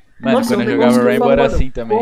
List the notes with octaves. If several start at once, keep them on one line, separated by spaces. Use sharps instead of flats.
A#3
B3
C#4
A#3
B3
G#4
A#4
C#5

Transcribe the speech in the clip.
Mano, Nossa, é quando um eu jogava que eu Rainbow falo, era assim também.